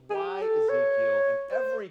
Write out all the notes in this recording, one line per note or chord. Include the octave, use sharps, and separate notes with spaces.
G#4
G4
A4
C#5
C5